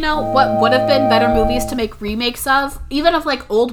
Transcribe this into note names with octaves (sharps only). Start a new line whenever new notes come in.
A2 D#5 G5